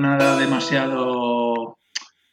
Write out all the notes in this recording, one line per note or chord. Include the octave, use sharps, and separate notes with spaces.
E4 B4